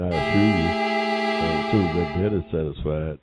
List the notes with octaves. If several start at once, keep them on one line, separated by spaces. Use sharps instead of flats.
A3 E4 G4 G#4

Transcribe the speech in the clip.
I assure you, uh, as soon as that debt is satisfied,